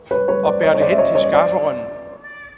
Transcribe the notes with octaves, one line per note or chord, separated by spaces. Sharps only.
B4 C#5
B4 C#5
C5 D5
C#5 D#5
C#5
C5 D5
E5
C#5 D#5
C#5 D#5
C5 D5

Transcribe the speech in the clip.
og bær det hen til skafferen.